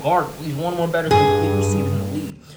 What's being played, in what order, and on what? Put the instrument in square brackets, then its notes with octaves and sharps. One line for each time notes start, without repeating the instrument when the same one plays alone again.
[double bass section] G2 [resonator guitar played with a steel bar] G#4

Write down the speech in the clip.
guard. He's one of the better complete receivers in the league.